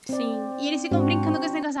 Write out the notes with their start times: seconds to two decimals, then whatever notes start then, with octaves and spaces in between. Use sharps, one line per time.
0.09 C4 D5
0.92 G#2 C4 D4 F#4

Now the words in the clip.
Sim. E eles ficam brincando com esse negócio,